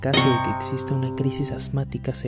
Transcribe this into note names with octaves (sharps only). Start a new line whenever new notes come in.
C3 D#5 C#6